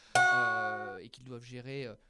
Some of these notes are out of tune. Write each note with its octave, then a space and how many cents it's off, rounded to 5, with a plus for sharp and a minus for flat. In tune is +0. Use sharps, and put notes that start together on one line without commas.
F#4 +0 F#5 -30